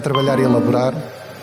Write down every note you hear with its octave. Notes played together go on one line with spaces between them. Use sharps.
C6
A#3 B3 D4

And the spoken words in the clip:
trabalhar e elaborar